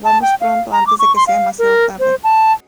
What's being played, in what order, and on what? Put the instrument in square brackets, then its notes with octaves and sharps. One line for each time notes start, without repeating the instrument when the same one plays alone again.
[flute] A5
G5
F5
A#5
D6
C#6
C6
F5
A#4
C5
A5